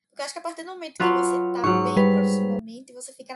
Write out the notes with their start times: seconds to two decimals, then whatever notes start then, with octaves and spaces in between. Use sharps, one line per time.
1.00 F#3 F4 B4
1.64 G#2 F#3 C#6
1.97 G3 B4